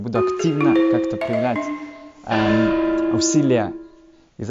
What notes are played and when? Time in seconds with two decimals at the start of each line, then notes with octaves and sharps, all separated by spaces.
0.15 F#4
0.39 G#4
0.61 E4
0.76 C5
1.21 E5
1.33 D#5
1.56 D4
2.31 E4 F4 G#4 D5 D#5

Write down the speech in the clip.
буду активно как-то проявлять эм, усилия из